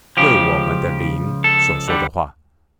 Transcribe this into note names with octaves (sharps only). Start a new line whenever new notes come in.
C#2 C#3 F3 G4
A4
D3 G3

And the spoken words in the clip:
对我们的灵所说的话，